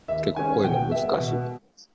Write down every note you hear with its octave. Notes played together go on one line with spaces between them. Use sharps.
D#2 E5
D#3 G#3 C#4 G#5
B2 G5
G#3 B3 E5
B2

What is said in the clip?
結構こういうの難しいと